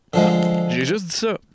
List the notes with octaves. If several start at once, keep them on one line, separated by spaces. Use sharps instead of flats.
D3 F3 G#3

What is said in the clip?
Ah. J'ai juste dit ça.